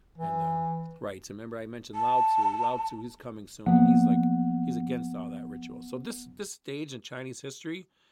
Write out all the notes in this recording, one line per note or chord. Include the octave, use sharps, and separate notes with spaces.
E3
A5
F#2 F3 A#3 B3 F#5